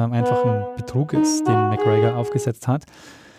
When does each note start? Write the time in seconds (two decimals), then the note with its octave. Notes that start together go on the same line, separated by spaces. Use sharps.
0.20 B3
1.15 D#4
1.46 F#4
1.77 G#4